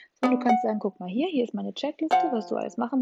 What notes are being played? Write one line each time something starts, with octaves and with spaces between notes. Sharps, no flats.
B3 D4
F#5
F3 F#5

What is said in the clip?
Sondern du kannst sagen, guck mal hier, hier ist meine Checkliste, was du alles machen